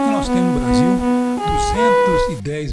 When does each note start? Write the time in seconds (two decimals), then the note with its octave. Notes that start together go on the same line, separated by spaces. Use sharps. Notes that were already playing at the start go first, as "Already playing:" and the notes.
Already playing: C#4
0.27 B3
0.65 B3
1.02 B3
1.40 G#4
1.77 B4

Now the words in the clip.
que nós temos no Brasil 210